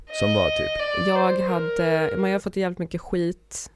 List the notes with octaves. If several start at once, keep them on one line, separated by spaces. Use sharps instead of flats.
D#5
D5
C5
A#4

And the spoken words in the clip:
Som var typ? Jag hade, jag har fått jävligt mycket skit.